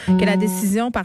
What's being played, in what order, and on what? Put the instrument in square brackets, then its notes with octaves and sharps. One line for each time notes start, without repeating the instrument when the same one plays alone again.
[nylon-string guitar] F#3